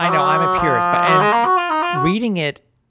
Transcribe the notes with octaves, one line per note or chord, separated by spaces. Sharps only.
F3
F#3
F3
F#3
G#3
A#3
F#4
F4
D#4
F4
F#4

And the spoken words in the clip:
I know I'm a purist, but and reading it,